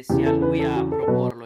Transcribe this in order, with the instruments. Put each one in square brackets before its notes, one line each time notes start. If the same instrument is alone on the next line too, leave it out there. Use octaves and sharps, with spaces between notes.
[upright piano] E2 C#3 E3 G4
A4
B4
A4
F#4
A4
A4
B2 F#3 B4